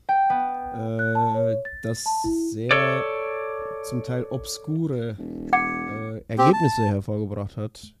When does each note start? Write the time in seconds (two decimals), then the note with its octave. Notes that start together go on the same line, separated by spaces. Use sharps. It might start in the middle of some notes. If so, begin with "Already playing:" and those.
0.09 G5
0.30 B3
0.99 F#6
1.15 A5
1.35 C#5
1.65 A6
2.06 A5
2.24 E4
2.71 A4 C#5 D5
5.18 E1
5.53 F#5 D6 G#6 C#7
6.38 C4 G4
6.53 A5